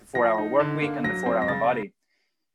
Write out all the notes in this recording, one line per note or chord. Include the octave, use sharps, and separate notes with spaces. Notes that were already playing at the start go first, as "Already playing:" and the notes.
F3 A#6
D#4
D3
A#3
F#3 A#6
C4
A#6
C#3 A6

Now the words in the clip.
the Four Hour Work Week and the Four Hour Body.